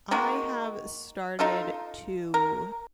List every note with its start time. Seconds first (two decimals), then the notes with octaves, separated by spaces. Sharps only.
0.11 D#3 G#3 A#3 F#4
1.39 D#4 F4 A4 F5
2.34 A#4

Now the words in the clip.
I have started to